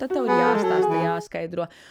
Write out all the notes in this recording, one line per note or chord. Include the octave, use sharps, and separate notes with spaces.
F#4
B3 G#4
A4
G#3
F#3 A4
F#4
G#4
E3
G#4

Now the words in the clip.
tad tev ir jāstāsta, jāskaidro.